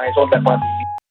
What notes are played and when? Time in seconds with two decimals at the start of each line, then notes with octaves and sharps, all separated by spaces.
0.07 F#2 A5
0.20 B5
0.35 D3 G#3 B3
0.49 G#5
0.62 F#2 G#5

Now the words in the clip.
raison de la pandémie.